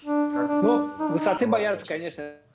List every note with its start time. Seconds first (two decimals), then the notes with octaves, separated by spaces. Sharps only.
0.05 D4
0.33 D4
0.47 D4
0.62 D4
1.00 D#4
1.09 D4
1.18 D#4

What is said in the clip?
как это ну, было? высоты боятся, конечно,